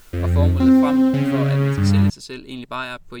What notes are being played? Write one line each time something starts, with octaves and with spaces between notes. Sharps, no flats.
F2
C4
C#3
G2